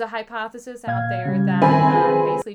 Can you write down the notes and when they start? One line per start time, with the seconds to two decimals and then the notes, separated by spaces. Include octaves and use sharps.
0.87 A#2 F5 G#6
1.25 C#3 G3
1.62 D#3 C4 A#4 G#5 B5
1.92 F4 G#4 B4